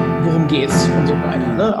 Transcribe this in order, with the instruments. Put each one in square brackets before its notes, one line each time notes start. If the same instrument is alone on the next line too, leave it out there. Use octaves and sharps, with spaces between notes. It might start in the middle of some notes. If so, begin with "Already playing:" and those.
Already playing: [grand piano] E2 C3 F3 A3 D6
E2 C3 F3 A3